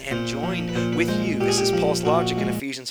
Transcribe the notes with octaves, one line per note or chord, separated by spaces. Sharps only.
A#2 C5
F3
B4
A#2 C5
B4
G#3 C5
A#2 G4
G#4
G4
F3
A#2 F#4
G#3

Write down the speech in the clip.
enjoined with you. This is Paul's logic in Ephesians